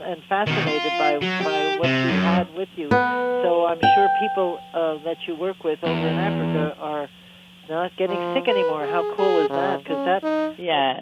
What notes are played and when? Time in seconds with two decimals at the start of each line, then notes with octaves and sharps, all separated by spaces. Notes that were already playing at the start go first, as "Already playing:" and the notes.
0.47 B2 D#3
0.67 F4
1.21 F#3
1.41 G4
1.83 C3
2.09 F#2
2.91 B3
3.83 G5
5.86 E2
8.07 F3
8.47 B4
8.81 G#4
9.18 G#4
9.50 C#3
9.89 C#4
10.23 D#4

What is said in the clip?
and fascinated by by what you had with you. So I'm sure people uh, that you work with over in Africa are not getting sick anymore. How cool is that? Because that yeah.